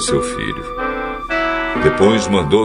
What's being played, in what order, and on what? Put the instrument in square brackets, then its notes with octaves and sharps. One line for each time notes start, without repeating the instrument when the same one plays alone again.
[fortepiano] B3
[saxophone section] D3 C4
F#3 E4
[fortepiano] B2 [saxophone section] G3 A#3 D#4
[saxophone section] A2 F#3 [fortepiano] C4